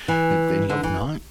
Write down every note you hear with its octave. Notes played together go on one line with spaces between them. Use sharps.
E3
D3
E3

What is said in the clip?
eh, en lo, ¿no?